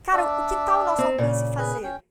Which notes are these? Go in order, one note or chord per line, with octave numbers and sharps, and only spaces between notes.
D4 D5 E5
C4
A#2 C#3
G#4 B4
C#4 G5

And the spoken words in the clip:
Cara, o que tá ao nosso alcance fazer?